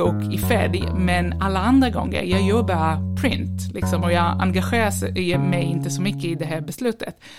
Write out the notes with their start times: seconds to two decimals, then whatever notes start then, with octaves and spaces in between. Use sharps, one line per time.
0.06 G#2
0.43 F#2
0.81 E2
2.32 F#2
3.82 F#2
5.34 C#3